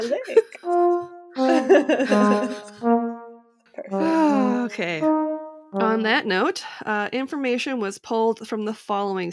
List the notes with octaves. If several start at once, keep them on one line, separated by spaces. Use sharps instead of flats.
F4
C4
G#3
A#3
G3
G#3
D#4
G3